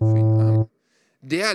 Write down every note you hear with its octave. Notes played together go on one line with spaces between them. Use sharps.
A2